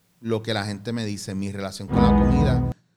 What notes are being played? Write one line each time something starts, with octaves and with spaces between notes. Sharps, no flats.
B1 E2 D#3 G#3 B3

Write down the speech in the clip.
lo que la gente me dice. Mi relación con la comida